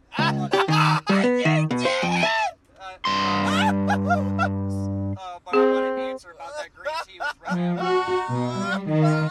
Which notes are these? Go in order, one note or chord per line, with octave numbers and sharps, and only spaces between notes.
C#2
G4
D#3
G3
B3
D#3
B2
C5
F2
E5
G2 C6
C4 G#4
F3
F#4
B2
G3
D#3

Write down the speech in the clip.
But, you did uh, uh, uh, but I want an answer about that green tea with red apple.